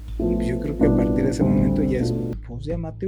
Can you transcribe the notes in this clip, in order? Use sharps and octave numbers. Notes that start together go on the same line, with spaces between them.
A2 F3 B3 F4
C2 B2 B3 D4 F4
D2 D3 G3 C4
B2 A3 D4 F4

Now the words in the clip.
Y pues yo creo que a partir de ese momento ya es, pues ya mate